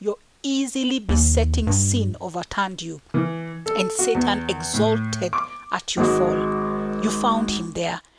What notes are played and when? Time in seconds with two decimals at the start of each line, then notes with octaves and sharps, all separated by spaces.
1.09 D#2
1.67 G2
3.14 E3
3.66 A4
3.99 F#4
4.15 E2
4.74 A2
5.33 D6
5.97 G#1 G#3 F#4